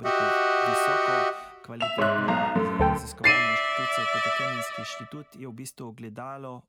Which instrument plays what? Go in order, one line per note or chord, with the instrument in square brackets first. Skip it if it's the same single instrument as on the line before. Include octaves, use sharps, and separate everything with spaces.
[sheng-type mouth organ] F#4 G4 D#5 E5 F#5
[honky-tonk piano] E5 E7 F7
[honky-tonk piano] G#2 F#6 [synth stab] C#5 E5
[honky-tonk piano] B1 A#5
F#2 A3
[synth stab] D2 A4 G5
[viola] D5 E5 [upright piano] A6 C7 D#7